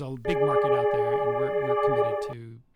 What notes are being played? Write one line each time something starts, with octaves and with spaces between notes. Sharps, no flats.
G#4 D5